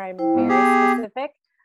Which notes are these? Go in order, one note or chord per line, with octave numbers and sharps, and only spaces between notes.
E4 C5 G5
G#2 B3
G4 G#4